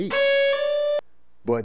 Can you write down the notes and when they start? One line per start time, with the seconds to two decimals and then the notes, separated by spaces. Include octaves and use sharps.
0.10 C#5
0.53 D5